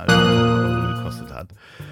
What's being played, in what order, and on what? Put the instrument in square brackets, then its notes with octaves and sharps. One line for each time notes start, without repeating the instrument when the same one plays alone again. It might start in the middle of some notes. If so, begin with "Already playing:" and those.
[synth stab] A#2 F3 A#3 D#6 F#6